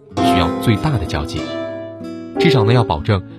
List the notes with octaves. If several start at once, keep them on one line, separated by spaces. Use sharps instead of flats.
C2 F3 C4
E4 D5
C#4 G4 C#5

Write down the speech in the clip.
需要最大的交集。至少呢，要保证